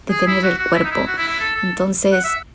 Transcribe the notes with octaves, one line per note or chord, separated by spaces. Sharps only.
G#4
E4
F#4
F#4
E4
D#4
E4
F#4
E4
E4
A4
A4
F#5
E5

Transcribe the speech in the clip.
tener el cuerpo. Entonces,